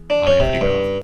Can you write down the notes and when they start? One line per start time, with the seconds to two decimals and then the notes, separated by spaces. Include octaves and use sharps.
0.10 D4
0.27 C#4
0.40 C3
0.61 G2